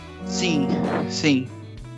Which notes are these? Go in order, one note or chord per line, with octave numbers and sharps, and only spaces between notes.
F#3 A#3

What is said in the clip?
Sim, sim.